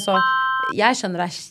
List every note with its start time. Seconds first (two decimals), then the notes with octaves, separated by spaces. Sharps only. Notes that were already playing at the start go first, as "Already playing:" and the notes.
Already playing: G7
0.14 C6 E6 G6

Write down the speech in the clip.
Så jeg skjønner deg